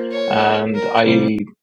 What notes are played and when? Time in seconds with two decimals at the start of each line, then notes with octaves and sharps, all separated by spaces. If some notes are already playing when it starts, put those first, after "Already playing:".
Already playing: A#3 F4 C5
0.12 C#5
0.74 A#4
1.05 C3 G3 C4 F4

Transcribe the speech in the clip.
and I